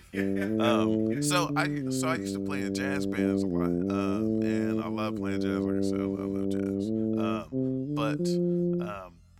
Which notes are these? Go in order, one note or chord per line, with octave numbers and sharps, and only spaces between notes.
G2
A2
D3
D3
C3
G2
G2
F2
G2
A2
A2
G2
G2
A2
C3
D3
F3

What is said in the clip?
yeah. Um, Yeah. so I so I used to play in jazz bands a lot, um, and I love playing jazz. Like I said, I love, I love jazz. Um, but um,